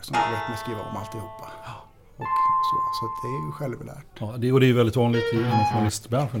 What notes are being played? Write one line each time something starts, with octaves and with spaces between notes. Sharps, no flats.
A3 G#4 A#4
A5 C6
A#4
B2
G#5
G#2